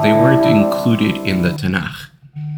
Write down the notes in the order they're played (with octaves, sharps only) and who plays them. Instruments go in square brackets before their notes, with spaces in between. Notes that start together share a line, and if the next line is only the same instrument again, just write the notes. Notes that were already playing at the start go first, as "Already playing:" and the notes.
Already playing: [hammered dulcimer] G2 E3 G3 A4
D4
E4
D4
C4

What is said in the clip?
They weren't included in the Tanakh.